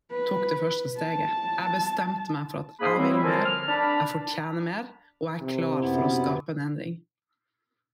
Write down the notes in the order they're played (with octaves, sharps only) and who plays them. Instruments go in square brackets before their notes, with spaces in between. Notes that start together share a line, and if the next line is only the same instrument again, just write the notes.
[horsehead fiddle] B4
A5
[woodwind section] G#2 A#3 G#4 B5 C6 D#6
F#3 G3 C4 E4
A#2 D3 F3 A#3 A4 G#5
F6
D4 A5 B5
[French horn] C3
[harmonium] F#2 B3 E4